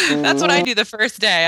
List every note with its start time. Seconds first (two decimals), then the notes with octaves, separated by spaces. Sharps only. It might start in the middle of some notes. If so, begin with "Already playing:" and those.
0.09 D3
0.25 C#3
0.41 F3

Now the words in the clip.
That's what I do the first day.